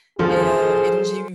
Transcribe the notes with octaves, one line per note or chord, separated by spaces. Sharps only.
F3 G#4 A4 C5